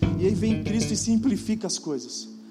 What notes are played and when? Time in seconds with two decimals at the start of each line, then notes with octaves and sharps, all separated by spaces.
0.02 G#1 F#2 D3 E3
0.50 D#3
0.66 D3
0.81 D3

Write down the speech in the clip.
e aí vem Cristo e simplifica as coisas.